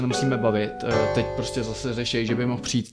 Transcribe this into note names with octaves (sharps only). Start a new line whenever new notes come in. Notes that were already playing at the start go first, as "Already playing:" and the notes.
G3 B3 G#4 C#5 F#5
G1 D4 F#4 G#4 C5 G5
G#2 C#3 B3